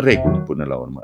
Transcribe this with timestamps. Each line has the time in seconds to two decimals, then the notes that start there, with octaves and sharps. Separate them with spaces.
0.11 F1 C3
0.25 F2 D#3 F#3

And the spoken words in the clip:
reguli până la urmă.